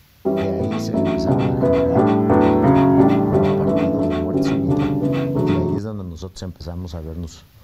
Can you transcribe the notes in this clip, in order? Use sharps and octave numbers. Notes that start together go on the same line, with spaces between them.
F#2 E3 G3 C#4 E4
A2 E3 B3
A1 G2 F#3 A3 E4
C#2 B2 G3
F#2 E3 B3 E4
A2 G3 D4
A2 F#3 B3 D4
F#2 C#3 F#3
A1 A2 G3 D4
G1 G2 D3 G3
F#2 E3 A3 D4
G2 F#3 A3
G1 F#2 E3 G3 C#4
E1 D2 C#3 G3 D4
F#1 F#2 E3 B3
E1 E2 D3 F#3 A3